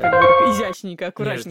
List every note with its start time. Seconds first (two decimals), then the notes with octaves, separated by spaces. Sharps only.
0.04 F5
0.13 C5
0.22 C#6